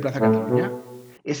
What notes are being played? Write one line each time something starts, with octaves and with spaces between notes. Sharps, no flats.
A2
B2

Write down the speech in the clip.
Plaza Cataluña. Es